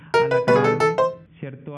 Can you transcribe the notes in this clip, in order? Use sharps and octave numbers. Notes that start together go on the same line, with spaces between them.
A#4
B4
B2 G3 B3 B4
G#4
A4
A4
C5